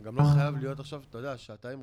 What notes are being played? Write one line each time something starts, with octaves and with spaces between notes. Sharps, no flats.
D3